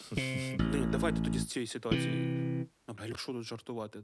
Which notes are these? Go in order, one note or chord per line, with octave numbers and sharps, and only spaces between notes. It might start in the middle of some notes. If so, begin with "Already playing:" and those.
C3
A1
C3 E3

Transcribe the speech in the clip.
Ні, Давайте тоді з цієї ситуації а що тут жартувати?